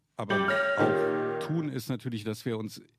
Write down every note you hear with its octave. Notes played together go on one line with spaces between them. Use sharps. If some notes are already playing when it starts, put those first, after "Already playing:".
G3 D6 G6 F#7
C#5 F6 A#6
A#2 D#3 G4